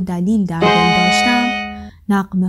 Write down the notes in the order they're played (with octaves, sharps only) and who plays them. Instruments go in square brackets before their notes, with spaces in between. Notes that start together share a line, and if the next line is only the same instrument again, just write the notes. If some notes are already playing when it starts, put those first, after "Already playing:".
[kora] G#3 C5 [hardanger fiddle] D#5 F#5